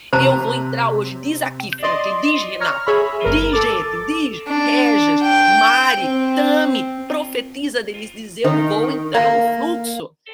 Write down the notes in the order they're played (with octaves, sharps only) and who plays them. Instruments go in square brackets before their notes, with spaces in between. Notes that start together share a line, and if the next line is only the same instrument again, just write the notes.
[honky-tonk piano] C3 [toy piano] C5 A5 A#5
[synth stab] D5 D#5 C6
C#5 A#5 F6
G#4 C#5 E5 B5
G1 A#4
A4 D6 A6
[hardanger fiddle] D4
G5
C4
[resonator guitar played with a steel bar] D#3
A#3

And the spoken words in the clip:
Eu vou entrar hoje. Diz aqui, Franklin, diz Renata, diz gente, diz Rejas, Mari, Tami, profetiza, Denise, diz: Eu vou entrar no fluxo.